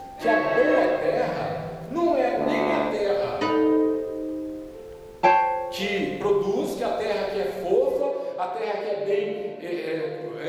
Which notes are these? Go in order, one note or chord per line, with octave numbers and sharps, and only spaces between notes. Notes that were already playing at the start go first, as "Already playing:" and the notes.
D#4 E4 F#4 C5 C#5 E5
E3
D2
D#4 A4 B4
C5 C#5 G5 A5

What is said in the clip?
que a boa terra não é nem a terra que produz, que a terra que é fofa, a terra que é bem é, é,